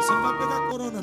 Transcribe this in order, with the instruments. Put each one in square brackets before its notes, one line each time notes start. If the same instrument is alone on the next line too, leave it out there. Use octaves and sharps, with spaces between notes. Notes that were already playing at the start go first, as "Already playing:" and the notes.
Already playing: [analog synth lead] A#4 [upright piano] A#5
[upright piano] C#6
D#6